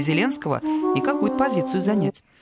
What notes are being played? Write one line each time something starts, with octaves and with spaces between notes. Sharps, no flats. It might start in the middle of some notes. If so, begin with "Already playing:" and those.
Already playing: D4
D#4
F#4
D4
C4
G3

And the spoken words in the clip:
Зеленского и какую-то позицию занять?